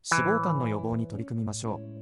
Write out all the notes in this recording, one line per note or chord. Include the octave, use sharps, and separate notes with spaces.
E3